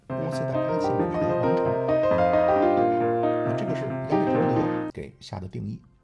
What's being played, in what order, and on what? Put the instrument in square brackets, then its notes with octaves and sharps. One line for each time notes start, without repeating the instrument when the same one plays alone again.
[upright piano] C3 [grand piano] C5
[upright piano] C3
[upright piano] D#4 [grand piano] C5
[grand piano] A#4
[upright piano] G2
[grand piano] G4
[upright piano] F3
[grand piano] D#5
[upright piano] F3
[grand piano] C5
[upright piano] C4 [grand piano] A#4
[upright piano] C3
[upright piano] D#4 [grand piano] D#5
[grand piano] C5
[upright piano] F2
[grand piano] F5
[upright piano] D#4 [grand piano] D#5
[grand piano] G4
[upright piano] G2
[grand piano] F4
[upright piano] A#2 [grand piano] F4
[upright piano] A#2
D#4
C3
C3
C3
[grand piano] D#4 [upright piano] G4
[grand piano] C4
[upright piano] A#2
[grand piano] C4
[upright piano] F3 [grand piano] D#4